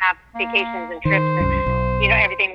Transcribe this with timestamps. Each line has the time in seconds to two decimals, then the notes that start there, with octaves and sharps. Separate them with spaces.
0.35 A#3
1.05 D#3 C5
1.41 C2 F#2
1.66 B1